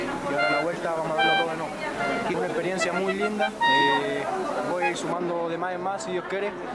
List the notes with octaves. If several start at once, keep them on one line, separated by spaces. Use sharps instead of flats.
F5
G5
F5
E5
F5
E5
F5
G5
A#5
G#5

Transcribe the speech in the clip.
ahora a la vuelta vamos a darlo todo de nuevo. Es una experiencia muy linda, eh, voy a ir sumando de más en más si Dios quiere,